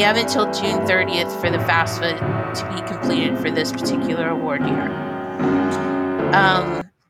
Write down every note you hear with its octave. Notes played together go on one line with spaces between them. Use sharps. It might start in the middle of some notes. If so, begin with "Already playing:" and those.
Already playing: G#1 G2 E3 A3
G#1 G2 E3 A3
A1 A2 F#3
A1 A2 F#3
E2 C3 F3 G#3 C#4
E2 C3 F3 G#3 C#4
F#2 D#3 G#3 C#4 F#4
F#2 D#3 G#3 C#4 F#4
D2 D3 F3 A3